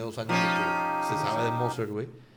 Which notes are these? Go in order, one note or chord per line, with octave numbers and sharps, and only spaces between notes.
F3 C#4 D#4 G4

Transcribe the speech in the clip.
dos años de que se sabe sí. de Mozart, güey.